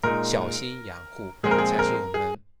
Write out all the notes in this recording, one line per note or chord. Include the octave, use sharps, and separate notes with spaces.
A#2 G#3 D#4 A#4
A#2 F3 G#3 C4 G#4
A#4
G#4
A#4
G#4